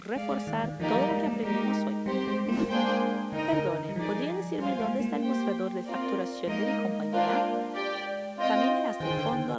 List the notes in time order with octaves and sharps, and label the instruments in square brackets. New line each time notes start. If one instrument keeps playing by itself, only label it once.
[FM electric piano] G#3 [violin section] G#4 D5 F5
[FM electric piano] G#3
D#3
D#3
[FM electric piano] F3 [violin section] A#3 D#4 G4 A#4 D5
[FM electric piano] G3
G#3
A#3
[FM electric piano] G#3 [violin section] D#4 G4 A#4
[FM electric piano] G3 [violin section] C4 G4 C5
[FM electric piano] G#3
A#3
[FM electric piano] G#3 [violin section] A#3 D4 G#4 C5 G5
[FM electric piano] D3 [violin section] D#4 A#4 D#5
[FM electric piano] D3
G3
[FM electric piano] F3 [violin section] D#4 G#4 D5
[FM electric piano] G3 [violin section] F4 C5 F5 G#5
[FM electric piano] G#3
A#3
[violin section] G4 C5 G5
C4 F4 A#4 D5
[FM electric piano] G#3 [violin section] A#3 D#4 A#4 D#5
[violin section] A#3 D4 F4 C5 F5
G4 D5 G5
C4 F4 C5 D#5 G5
[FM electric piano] D#3 [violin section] G#4 C5 G5
[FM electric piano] D#3
D3
D#3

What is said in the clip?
reforzar todo lo que aprendimos hoy. Perdone, ¿podría decirme dónde está el mostrador de facturación de mi compañía? Camine hasta el fondo a